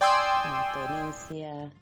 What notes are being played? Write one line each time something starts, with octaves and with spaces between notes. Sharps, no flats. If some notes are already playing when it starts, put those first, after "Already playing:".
D5 G5 G#5 C6 D#6 E6